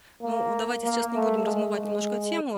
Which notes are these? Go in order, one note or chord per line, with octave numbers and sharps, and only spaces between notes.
A#3
A#3
A3
G#3
G#3